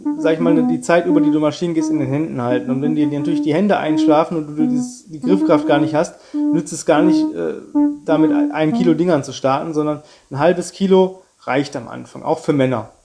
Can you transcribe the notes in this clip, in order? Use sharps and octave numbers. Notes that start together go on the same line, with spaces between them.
D4
D#4
D4
B3
D4
B3
D4
D#4
D4
B3
B3
D4
D4
D#4
B3
B3
D4
D#4
D4
D#4
D4
D4
D#4
D4
D4
D#4
D4
A#3
B3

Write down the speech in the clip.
sag ich mal, die Zeit über die du marschieren gehst, in den Händen halten. Und wenn dir natürlich die Hände einschlafen und du dieses, die Griffkraft gar nicht hast, nützt es gar nicht, äh, da mit einem Kilo Dingern zu starten, sondern ein halbes Kilo reicht am Anfang, auch für Männer.